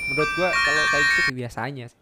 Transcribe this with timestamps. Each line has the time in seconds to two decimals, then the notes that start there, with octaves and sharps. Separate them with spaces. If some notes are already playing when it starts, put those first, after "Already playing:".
Already playing: D7
0.19 D6 G6
0.53 C#6 F6 A#6
0.65 A6
0.76 G6
0.87 D6 G6 A6
0.99 A#6
1.11 C#7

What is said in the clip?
Menurut gua kalau kayak gitu kayak biasanya sih.